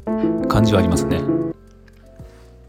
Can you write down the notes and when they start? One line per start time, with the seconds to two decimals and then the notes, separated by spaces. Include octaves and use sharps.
0.07 A3
0.23 E3
0.41 C4
0.58 A3
0.75 A3
0.93 C#3
1.10 C#3
1.28 E3